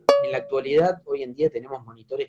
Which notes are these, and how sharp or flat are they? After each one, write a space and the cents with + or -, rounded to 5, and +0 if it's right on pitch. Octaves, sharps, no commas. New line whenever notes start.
C#5 +40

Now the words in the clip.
En la actualidad, hoy en día tenemos monitores